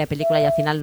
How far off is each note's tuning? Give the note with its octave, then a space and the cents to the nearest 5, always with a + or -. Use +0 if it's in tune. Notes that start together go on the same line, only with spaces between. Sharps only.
E5 +10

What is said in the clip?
de película y al final